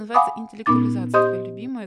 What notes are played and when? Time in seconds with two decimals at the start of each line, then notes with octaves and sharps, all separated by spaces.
0.14 F5 F#5 G#5 B5 D6 D#6
0.66 A#2 B3 C#4 D#4 D6 A6
1.14 G4 C5 D#5 C6 D#6 G6